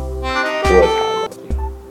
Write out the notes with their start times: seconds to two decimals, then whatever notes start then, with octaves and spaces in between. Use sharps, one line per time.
0.23 C4
0.35 D4
0.43 D#4
0.63 G4
0.82 A4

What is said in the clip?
普洱茶的东西，